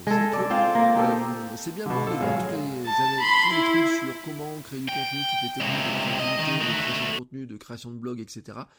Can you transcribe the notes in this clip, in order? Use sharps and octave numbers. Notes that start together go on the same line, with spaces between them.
G#3 A4
A4 D5
C4 F4 C5 F5
A#3
D#4 G4 A4 C5
B2 D3
F4 A4
G#1 F#3 G#3 G#4 F5
A5
B5 C6
E4
G5
C#2 C3
D#5
D#3
A3 F#4